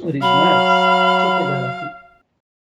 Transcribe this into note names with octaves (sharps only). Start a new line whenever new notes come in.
F#3 F5 B5